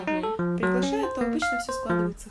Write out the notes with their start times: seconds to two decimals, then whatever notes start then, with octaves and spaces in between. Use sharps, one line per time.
0.07 D#4
0.23 A4
0.39 F3
0.63 F#3
0.83 C#4
1.03 C5
1.21 A#3
1.42 F5
1.69 C5
1.90 F3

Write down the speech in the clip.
угу. приглашают, то обычно все складывается